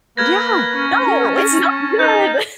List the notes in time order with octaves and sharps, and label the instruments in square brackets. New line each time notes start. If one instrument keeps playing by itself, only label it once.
[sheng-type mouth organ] A#3 B4 F#6 [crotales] F6 G#6 A#6
[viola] C#4
[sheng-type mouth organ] A5
[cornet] D#4 [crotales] G6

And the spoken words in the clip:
yeah. No, Yeah, it's, it's- not good.